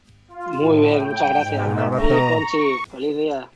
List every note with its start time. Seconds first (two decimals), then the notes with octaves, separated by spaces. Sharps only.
0.28 F4
0.58 A2
0.96 G5
1.40 G#2
1.94 A#5
2.34 C#6